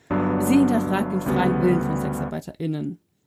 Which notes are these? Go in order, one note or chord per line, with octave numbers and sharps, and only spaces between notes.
G1 G2 F#3 B3 D4
D2 C#3 G3 B3 F#4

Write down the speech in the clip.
Sie hinterfragt den freien Willen von SexarbeiterInnen